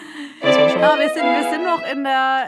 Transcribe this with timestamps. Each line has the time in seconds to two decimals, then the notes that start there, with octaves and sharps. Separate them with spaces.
0.44 C4 E4 A4 D5
0.82 D#5
1.20 B3 E4 G#4 F5
1.58 E5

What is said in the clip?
Weiß man schon? Aber wir sind, wir sind noch in der